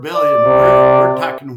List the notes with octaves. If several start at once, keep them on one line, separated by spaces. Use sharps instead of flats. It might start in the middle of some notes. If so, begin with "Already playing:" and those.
D5
C3